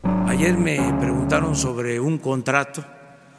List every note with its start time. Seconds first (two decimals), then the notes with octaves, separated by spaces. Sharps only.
0.04 G#1 F#3 D4
0.78 D2 C#3 F#3 C#4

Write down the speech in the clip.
Ayer me preguntaron sobre un contrato